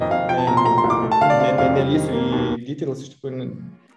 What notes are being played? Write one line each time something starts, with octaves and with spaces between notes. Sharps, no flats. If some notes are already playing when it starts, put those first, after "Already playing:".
Already playing: F2 D#3 A#3 A#4 D#5
F2 F5
F3 G5
A5
A#2 A#5
C6
A3 A#5
C6
C2
D6
A3
A5
D3 F5
D5
C4 F5
F2 F5
G3
D#3
A#3
D#2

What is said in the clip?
ne, ne, ne, nelysiu į details, iš tikrųjų,